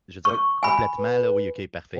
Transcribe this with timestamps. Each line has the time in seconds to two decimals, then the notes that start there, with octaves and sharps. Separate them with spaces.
0.25 C#6
0.63 G#5 B5
0.98 B4